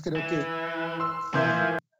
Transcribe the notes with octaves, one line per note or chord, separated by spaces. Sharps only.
E3
C6 E6
E3 F3 A#4 E5 C6 G6 G#6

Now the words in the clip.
creo que si